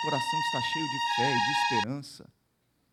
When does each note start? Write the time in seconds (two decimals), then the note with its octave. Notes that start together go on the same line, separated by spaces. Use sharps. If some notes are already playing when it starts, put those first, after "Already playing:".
Already playing: A#5
0.51 A#5
1.05 G#5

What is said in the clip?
coração está cheio de fé e de esperança,